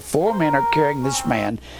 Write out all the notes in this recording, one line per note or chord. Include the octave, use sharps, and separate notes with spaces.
A#4
C5
A#4
C#4
C4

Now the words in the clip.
Four men are carrying this man